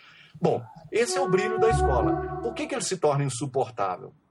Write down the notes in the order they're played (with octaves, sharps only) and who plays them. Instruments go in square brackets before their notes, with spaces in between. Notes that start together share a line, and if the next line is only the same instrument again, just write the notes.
[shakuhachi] F#4
[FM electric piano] C#2 D3
E4 E5